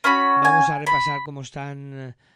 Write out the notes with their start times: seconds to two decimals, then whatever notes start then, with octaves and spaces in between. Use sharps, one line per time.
0.04 C#4 F#4 B5
0.45 G#5
0.87 B5